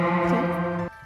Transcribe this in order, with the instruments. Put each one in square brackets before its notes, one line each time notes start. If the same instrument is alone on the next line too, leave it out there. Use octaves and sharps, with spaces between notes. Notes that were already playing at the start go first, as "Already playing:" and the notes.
Already playing: [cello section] F3